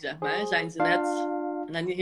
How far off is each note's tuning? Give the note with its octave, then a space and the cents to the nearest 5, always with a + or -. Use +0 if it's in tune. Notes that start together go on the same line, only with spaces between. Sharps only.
G#4 +0 C5 +20
D4 +30 F4 +20 F5 +0